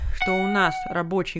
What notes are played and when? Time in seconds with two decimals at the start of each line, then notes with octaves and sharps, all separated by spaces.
0.22 F#5